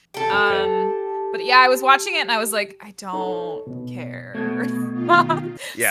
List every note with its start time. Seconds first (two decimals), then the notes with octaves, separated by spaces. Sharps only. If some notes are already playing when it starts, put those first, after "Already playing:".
0.14 G4 A4
3.13 D#4 A4 C#5
3.67 B2
4.35 B2 A3 G#6
4.93 D#3 F4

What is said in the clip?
Okay. Um, but yeah, I was watching it and I was like, I don't care. Yeah.